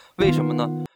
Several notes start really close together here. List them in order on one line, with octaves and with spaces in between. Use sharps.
F4 D#3 B3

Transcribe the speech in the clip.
为什么呢？